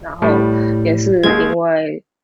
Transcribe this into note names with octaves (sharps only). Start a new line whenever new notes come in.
A2 G3
D#2 G#3 G#6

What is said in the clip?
然后也是因为